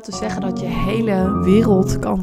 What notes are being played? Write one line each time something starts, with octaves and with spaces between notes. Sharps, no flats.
F#3 D6
C#3
A#3
C#3
C3 C#6
A3
E3
F2
D#6
F3 D6
C3
G#3
C3